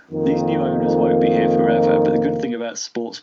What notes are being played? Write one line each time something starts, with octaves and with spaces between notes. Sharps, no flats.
F2 D#3 A#3